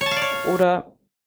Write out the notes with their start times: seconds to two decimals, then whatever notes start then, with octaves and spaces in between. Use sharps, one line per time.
0.01 C#5
0.06 A5
0.11 F5
0.16 D5
0.22 C#5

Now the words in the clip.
oder